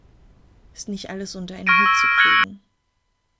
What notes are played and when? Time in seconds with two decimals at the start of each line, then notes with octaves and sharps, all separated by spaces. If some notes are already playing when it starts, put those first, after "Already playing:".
1.67 C#6 F6 G#6 A#6 D7 D#7
1.86 E6
2.18 F6 F#6 G#6 A#6 C#7 F#7